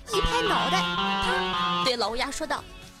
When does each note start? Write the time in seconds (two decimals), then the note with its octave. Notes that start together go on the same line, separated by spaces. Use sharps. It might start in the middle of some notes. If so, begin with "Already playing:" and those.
0.13 E3
0.46 F#3
0.55 F3
0.98 G3
1.25 F#3
1.53 F3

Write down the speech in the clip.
一拍脑袋，啪，对老乌鸦说道。